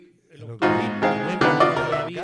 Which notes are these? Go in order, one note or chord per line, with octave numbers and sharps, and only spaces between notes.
G#2 D#4 F4 F#4
D#3 G#3 C4 F5
D3 D#3 B3
F4 F#4 D5 D#5
A#4
E5